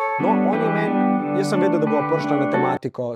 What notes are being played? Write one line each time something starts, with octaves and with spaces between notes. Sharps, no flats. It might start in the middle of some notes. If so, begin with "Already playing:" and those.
Already playing: A4 C#5
G3 B3 D4
E3 G4 B4
G3 B3 D4
D3
A3 D4
D3 G4 B4
A3 D4
F#3 F#4 A4